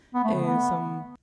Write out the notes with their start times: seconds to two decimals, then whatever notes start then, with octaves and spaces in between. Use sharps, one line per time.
0.15 B3
0.24 A3
0.34 D3
0.44 B3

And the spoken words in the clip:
øh, som